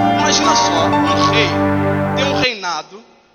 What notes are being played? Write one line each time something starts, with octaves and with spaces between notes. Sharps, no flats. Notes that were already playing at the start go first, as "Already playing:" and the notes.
Already playing: A2 G3 D4 F5 G5
A5
C#6
A#5
G2 D3 G3 D4 C#6
A5
C#6
C#6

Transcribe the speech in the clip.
Imagina só, um rei ter um reinado